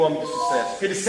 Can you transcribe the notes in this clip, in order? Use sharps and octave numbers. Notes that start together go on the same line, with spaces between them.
B4
C6
B5
F5
G5